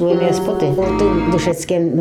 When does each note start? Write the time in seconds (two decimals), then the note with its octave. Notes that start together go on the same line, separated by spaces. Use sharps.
0.10 F#3 F4 G4
0.79 A1 A2 A#3 D#4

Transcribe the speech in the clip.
ломе споты. Уртын дышецкен